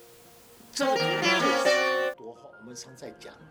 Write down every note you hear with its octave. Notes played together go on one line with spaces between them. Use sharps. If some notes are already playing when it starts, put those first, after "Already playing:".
C4
D#2 A#4
F#3 E4 F4
A#3 C4 C#4
C4 F#4 D5